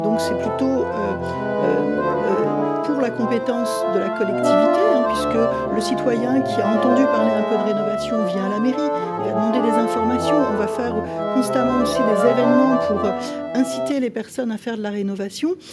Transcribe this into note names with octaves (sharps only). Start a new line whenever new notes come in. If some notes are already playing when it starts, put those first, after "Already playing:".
Already playing: E3
F2 B4
C3
A4
F2
F3 B4
C5
F2
B4
C3
B4
G#3
D3
D2
F3 C5
A4
G#3 B4
A4
D3
G#4
E4 G#4
A3
B4
B2
C4 C5
E4
C5
A3
F4 E5
A3
F5
B2
F5
D4 E5
F4
D5
A3
D2 C5
E5
C3
D5
D2
C5
G#3 F4
D2
C3
A2
G#3 F5
A2 E5
D5
D4 C5
A2
E5
G#3
B3
D3
D2
F3 D5
B3
C5
D3
D4 A4
F3
G#4
A4
A2 G#4
A3 G#4
F4
D4 G#4
A4
F3
F2
E3
D5
F2 C5
B4
A3 A4
G#4
F2
F4
E3
G#3 E5
C3
E5
D2
C5
E3 D5
G#3 C5
D5
C3 F5
E5
D4 C5
E3
D5
F2
D5
B3 E5
D4
E3
C3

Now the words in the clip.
donc c'est plutôt euh, pour la compétence de la collectivité, hein, puisque le citoyen qui a entendu parler un peu de rénovation vient à la mairie, il va demander des informations, on va faire constamment aussi des événements pour euh, inciter les personnes à faire de la rénovation,